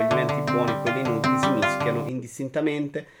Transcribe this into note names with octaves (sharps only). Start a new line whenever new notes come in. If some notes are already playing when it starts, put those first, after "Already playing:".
Already playing: A3
D3
D3
C4
G3
F4
D3
C4
G3
F4
D3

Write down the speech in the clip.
Gli eventi buoni e quelli inutili si mischiano indistintamente.